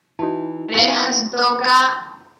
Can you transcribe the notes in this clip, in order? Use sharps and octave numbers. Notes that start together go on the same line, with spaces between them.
E3 D#4 E4 F#4 A5
B3 D5 F5